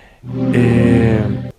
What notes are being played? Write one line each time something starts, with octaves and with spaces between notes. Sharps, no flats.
E2 B2 G3 C4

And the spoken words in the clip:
eh,